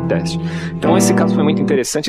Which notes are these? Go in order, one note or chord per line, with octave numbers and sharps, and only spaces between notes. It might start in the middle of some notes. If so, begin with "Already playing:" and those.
Already playing: F2 C3 E3
A#2 G3 B3 E4